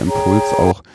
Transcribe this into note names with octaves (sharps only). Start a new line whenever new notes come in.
G#4 C#5 G5 A#5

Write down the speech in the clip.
Impuls auch,